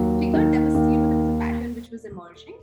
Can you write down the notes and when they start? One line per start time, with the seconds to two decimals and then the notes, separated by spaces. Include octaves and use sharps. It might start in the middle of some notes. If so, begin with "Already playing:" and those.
Already playing: D#2 F#3
0.34 D#3
0.74 D#2